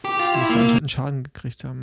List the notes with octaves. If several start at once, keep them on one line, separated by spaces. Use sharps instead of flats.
G4
F4
E4
A#3